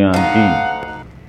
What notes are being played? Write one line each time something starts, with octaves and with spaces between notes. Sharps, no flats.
D2 D#4 F5 F#5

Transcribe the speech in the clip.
ati.